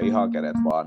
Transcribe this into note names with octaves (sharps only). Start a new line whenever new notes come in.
A#3
A#3